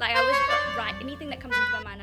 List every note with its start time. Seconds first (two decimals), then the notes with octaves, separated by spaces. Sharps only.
0.15 C5
0.32 C#5
0.49 D5
1.51 B4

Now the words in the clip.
Like I always write anything that comes into my mind.